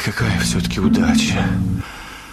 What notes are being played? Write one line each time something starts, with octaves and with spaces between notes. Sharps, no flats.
D#1 A#1
D2 A3 A#3 C4
E1 A1 F#2